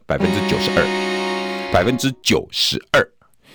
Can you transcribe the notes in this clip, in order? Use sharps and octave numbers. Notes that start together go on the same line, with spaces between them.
G3 C#4 D#4 F4 F#4 A#5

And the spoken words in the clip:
百分之九十二，百分之九十二。